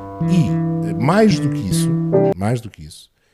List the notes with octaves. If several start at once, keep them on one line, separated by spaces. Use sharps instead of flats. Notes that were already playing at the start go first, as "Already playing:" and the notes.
Already playing: G2
E3
E3
D3
E3
C3 G3 D4 G4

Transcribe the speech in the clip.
E uh, mais do que isso, mais do que isso,